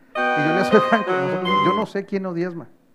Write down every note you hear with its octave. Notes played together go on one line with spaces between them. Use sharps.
B3 F#4 D#5 G5
C5 D#5
F#3
G2 C6